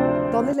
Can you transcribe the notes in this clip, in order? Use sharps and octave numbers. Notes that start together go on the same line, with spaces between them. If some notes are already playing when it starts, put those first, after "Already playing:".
Already playing: D2 C3 F3 C4 D4 C5 D5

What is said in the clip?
Daniel